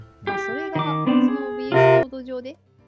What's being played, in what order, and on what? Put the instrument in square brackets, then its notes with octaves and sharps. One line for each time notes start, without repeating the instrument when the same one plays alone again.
[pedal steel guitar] G4
D#3 D6
B3 C4 D4
G#4
[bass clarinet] C3 [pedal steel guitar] F4 A#4